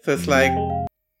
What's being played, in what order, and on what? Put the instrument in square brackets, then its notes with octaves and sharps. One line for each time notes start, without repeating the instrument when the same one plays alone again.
[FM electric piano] F2
C3
[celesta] G5
[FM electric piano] G#3
[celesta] F5